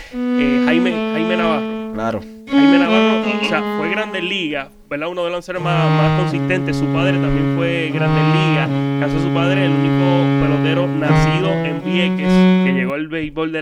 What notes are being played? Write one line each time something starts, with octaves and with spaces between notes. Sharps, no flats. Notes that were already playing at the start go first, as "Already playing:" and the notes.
B3
A3
C#4
A3
G#3
D#3
C#3
D#3
C#3
D#3
E3
F#3
F#3